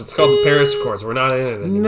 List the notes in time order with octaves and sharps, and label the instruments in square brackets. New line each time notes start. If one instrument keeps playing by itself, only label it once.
[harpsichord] G#4